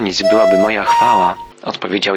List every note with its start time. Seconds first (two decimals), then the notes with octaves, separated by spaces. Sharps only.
0.23 E5
0.87 A#5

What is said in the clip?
nic byłaby moja chwała, odpowiedział